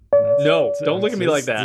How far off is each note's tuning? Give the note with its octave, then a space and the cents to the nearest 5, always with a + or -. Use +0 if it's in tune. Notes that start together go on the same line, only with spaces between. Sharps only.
D5 -40